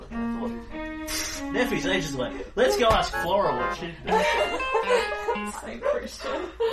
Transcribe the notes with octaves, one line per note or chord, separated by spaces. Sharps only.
A#3
D#4
C#4
F#4 C6 F6
F2 A#2 A4 C#5 G#5 F#6
F#2
B3 A4 A5
G3 G#3 F4 C5 D#5 F5
C#3 E3
F#3
A#4
F5
C5
G3
G#4
G#3